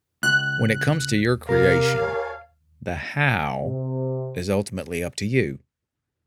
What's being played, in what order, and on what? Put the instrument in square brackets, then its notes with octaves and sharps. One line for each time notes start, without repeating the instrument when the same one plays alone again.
[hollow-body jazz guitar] C#2 [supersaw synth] F#6
[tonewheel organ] C3 [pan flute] G4 [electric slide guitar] A#4 [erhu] F5
[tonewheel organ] C#5 G#5 A5
[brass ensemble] C3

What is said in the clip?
When it comes to your creation, the how is ultimately up to you.